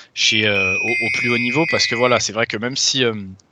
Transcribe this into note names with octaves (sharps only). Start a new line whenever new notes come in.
D7
D#7
C7
C#7
C7
B6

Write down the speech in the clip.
euh, au, plus haut niveau parce que voilà, c'est vrai que même si euh,